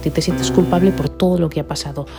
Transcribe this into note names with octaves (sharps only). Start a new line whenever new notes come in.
C3
B2